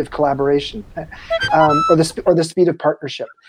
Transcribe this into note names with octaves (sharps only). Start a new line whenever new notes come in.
E5
G6
G#5
B5
E6